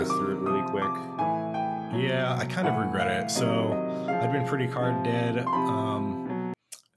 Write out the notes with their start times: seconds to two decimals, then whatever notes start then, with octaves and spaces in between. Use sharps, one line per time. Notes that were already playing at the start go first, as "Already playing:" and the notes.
Already playing: C3 D#3 F#3
0.10 D6
0.46 C3 F3 D#6
0.82 D6
1.18 A2 E3 G#5
1.54 G5
1.91 B2 F#3
2.63 A2 E3 F#5
2.99 F5
3.35 C3 D#3 F#3 D#5
3.72 D#5
4.08 C#3 F3 F5
4.81 C3 F3
5.47 C6
5.53 C3 F3 B5
6.26 B2 F#3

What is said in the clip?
us through it really quick? Yeah, I kind of regret it. So I'd been pretty card dead. Um, I